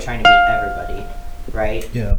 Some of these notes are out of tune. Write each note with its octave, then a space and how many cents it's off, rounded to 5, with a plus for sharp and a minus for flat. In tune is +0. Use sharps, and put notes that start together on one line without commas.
F5 +10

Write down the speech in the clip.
trying to beat everybody, right? Yeah.